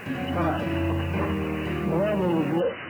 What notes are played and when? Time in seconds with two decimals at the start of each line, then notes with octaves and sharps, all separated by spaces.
0.05 F2 C#3 F3 C4
0.15 B3
0.24 C4
0.33 E4
0.41 D#4
0.59 F2 C#3 F3 E4
1.13 D#2 D#3 G3
1.65 D#2 D#3 G3 F4
2.19 B2 F#3 A3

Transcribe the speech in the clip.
فرائض. دوام الوضوء